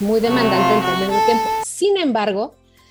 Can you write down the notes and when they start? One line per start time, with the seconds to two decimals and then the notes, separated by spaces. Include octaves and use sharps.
0.23 C3 F#3 A3 F#4
0.53 F4
0.82 F#4
1.11 A4